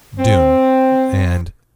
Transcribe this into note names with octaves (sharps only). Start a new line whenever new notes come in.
C4